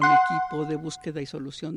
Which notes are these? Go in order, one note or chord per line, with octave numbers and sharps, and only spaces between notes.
F#5 C6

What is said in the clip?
en equipo, de búsqueda y solución